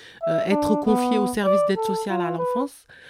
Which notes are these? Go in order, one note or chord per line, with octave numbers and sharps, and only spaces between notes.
E5
D4
B3
D5
A4
F4
B4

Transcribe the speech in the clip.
euh, être confiés au service d'aide sociale à l'enfance,